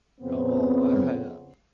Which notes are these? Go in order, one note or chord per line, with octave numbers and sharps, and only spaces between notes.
F2 C#3 B3 C4